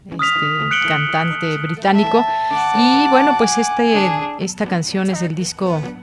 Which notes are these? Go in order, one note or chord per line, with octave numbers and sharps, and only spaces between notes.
D#6 F6 B6 F7
F#6 C#7 D7 F#7 G7
E5 A5
F#5 D6
G#5
D4 G#4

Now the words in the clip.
este cantante británico. Y bueno, pues este, esta canción es del disco